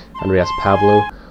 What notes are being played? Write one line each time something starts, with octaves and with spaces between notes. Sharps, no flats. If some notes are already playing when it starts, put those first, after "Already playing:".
C6
A5
C6
G#5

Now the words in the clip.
Andreas Pavlo,